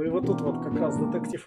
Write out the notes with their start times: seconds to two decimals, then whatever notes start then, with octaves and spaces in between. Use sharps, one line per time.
0.06 B3 C4
0.23 B2 E3 D4 F4 G4 A#4
0.46 B3 E4 F#4
0.71 A#3 C#4 D4 F4 A#4
0.95 D#3 G#3 A#3 G4